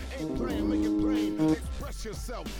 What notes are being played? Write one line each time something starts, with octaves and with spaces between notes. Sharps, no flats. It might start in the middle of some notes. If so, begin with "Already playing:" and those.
D#3
C3
A#2
G2
G#2
D#3